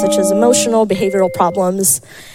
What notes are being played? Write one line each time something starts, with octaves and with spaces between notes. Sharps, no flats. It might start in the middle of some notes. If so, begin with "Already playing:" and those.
Already playing: G#3 D#4 D5
C5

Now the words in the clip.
such as emotional, behavioral problems,